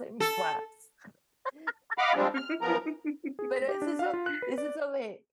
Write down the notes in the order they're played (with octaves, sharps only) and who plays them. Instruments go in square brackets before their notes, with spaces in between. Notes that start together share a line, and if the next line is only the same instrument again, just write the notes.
[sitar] A4
[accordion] D#5 F5 F#5 B5 D6 F6
F3 G3 G#3 C4 D4
F6
F#2 F3 B3 A#4 A#5
[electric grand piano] G#4
B6
G4
D4
F5
F4
F#6
B4
D5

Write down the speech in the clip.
en paz? Pero es eso, es eso de,